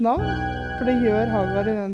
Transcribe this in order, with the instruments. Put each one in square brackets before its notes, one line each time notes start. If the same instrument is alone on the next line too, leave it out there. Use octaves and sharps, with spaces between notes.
[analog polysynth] B1 E2 B2 G5 F#6 G#6